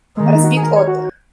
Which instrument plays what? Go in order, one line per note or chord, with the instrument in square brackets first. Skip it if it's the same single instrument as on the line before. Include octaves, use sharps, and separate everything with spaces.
[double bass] D#3 [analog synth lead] G#3
[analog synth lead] A#3
D#4
F#4
G#4
A#4
C#5
F#4